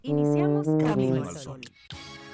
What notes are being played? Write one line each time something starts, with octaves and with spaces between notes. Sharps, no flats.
D3
D#3
C3